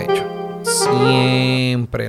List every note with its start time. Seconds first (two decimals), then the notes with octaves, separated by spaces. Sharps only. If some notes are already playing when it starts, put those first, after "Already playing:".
Already playing: F3 G#3
0.08 G4
0.67 A#4
0.81 G4
0.86 G3 G#4
0.99 G#4
1.05 A#4